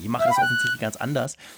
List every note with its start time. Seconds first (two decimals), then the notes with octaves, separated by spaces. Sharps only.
0.20 E5
0.26 F5
0.31 B5
0.37 G5
0.42 F#6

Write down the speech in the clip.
Ich mache das offensichtlich ganz anders